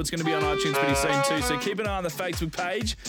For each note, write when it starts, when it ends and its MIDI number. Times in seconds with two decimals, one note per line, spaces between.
0.25 0.71 67
0.73 1.05 49
1.09 1.34 61
1.40 1.67 59